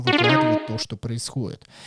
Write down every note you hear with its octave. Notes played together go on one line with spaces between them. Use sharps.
F#4
D4
F4
G#4
D#4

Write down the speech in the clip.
выкладывает то, что происходит.